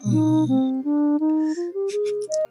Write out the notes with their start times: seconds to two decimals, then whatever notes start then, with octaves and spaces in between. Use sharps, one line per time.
0.12 D#4
0.48 C4
0.84 D4
1.20 D#4
1.56 F4
1.73 G4
1.92 G#4
2.28 D#5